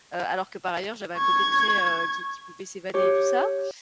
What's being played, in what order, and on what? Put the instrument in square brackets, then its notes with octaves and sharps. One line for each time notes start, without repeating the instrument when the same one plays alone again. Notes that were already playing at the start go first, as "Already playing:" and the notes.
[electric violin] C#6 G#6
[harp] G4 C#5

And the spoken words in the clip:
alors que par ailleurs j'avais un côté très euh, qui, qui, pouvait s'évader et tout ça.